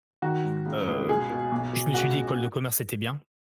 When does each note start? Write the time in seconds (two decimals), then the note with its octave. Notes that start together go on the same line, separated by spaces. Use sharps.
0.22 D#3 F#4
0.44 G#2
0.66 C#2
0.87 C#2
1.08 B2 G#4
1.30 B2
1.52 B1
1.73 B2
1.94 C#2 F#4
2.16 C#2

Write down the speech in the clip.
je me suis dit école de commerce c'était bien